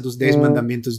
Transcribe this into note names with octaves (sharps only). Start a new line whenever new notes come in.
D3